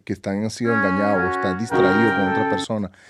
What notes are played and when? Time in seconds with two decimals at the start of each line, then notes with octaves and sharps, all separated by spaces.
0.66 C#4
1.15 C#4 F#4 A#4
1.71 C#3 D#4 F#4 A#4 G5
2.24 A4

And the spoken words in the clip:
que están han sido engañados o están distraídos con otra persona